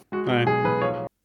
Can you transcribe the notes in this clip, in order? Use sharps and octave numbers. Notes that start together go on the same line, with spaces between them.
G#3 F#4
B2
B1 G#4
B1 B4
F3 C#5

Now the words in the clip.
Nej,